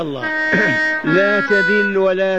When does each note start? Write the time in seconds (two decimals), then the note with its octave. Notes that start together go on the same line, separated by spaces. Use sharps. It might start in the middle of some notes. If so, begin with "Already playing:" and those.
0.22 D#4
1.06 C#4
1.48 B4